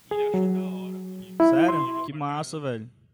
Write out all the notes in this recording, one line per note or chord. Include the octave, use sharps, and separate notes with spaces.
G#4
F#3
E4
C6